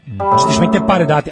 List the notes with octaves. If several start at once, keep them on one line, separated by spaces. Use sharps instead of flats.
G3
A2
F#2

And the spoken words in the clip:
Mhm. Znači, ti ćeš meni te pare dati.